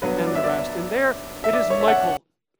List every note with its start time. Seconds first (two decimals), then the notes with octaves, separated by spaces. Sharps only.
0.02 G2 F#3 B3 B4
0.27 D5
0.35 E5
0.44 D5
1.44 E5
1.53 D5
1.70 C#5
1.81 E5
1.88 F#5